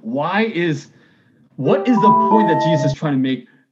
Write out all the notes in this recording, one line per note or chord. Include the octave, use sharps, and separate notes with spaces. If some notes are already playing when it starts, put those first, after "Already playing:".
G4
A3 B5
E4 D#5 A5
C#3